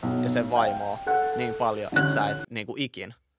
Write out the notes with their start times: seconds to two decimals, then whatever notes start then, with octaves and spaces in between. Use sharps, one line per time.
0.03 B1
0.56 F5 G5
1.07 A4 F#5
1.92 A1 D3 F#6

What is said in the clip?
ja sen vaimoa niin paljon, että sä et niinku ikin